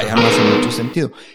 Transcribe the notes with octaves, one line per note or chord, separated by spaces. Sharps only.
B3 D#4 G#4 A#4 B4